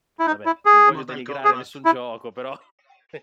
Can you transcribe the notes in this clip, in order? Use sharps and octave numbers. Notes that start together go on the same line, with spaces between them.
E4
D#4
E4
G#4
G#4
E4